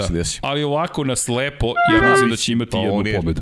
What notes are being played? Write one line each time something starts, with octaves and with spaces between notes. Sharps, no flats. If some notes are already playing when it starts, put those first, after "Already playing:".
F5
E4
G4